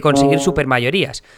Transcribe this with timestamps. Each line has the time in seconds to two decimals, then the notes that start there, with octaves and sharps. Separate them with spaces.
0.11 C#3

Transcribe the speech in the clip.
conseguir supermayorías.